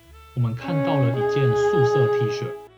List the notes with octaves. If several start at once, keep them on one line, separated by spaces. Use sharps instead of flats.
C#4
G#4